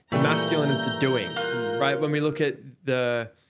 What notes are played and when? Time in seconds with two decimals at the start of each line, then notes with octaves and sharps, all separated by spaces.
0.12 A#2 E3 G3 A3 A#3 A#5 G6
1.36 F4 A#4 F#6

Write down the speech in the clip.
The masculine is the doing, Mm-hmm. right? When we look at the